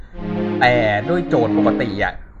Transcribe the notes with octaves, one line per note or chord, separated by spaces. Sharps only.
G#2 F3
D#4 F#4
C#4 F4
G#2 D#3 D#4
C#4